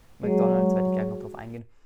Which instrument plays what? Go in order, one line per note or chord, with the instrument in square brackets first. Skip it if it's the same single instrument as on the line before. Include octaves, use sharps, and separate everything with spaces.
[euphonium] F#3 [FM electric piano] G#3